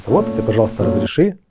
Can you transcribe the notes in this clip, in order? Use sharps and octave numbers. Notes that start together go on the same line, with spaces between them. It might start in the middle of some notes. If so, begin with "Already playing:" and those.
A#2 A3 C#4
A#2 F#3 A3 C#4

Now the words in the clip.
того-то, ты, пожалуйста, разреши,